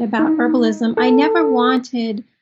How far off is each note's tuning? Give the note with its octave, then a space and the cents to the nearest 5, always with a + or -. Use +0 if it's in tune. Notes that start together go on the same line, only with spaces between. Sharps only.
D#4 +25
A4 +15